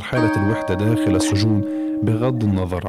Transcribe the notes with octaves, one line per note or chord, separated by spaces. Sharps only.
D#4 C#5 G5